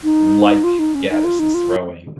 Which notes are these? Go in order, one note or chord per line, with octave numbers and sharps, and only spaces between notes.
D#4
F4
D#4
C#4
D#4
F4
D#4
F4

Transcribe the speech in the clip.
like Gaddis is throwing.